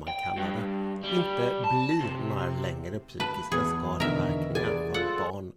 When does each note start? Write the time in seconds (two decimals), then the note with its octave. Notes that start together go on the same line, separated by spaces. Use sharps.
0.08 G5
0.38 G2
1.04 G3
1.64 A5
2.00 C3
3.20 B4 A5
3.52 E2 G#4
4.00 B2 D3 D#3 A#4 E5
4.55 C3 B3 G#4 D5 G#5
4.94 F4 A4 F#5